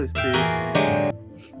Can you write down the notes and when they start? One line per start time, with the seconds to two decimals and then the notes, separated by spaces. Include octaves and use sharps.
0.15 E5 F5 G5
0.33 E3 A#3 F4 F#4 G#4 A#4
0.75 D3 F#3 G#3 G4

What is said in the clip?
Este.